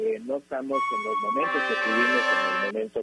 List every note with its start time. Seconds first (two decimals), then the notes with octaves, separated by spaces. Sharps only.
0.72 C#6
1.41 C4 G4 D5
1.79 C4 A4 C#5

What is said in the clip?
no estamos en los momentos que estuvimos en el momento